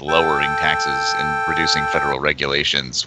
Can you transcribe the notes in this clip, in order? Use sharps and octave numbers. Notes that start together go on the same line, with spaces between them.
A4 G5